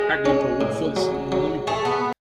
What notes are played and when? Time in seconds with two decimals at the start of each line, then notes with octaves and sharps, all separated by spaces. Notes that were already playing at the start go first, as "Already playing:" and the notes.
Already playing: G#3
0.25 C#4
0.61 A2
0.96 F#3
1.32 F#3
1.67 A3 G#4
1.85 B3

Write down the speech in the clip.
caguei pra WoW, foda-se, não, me importa.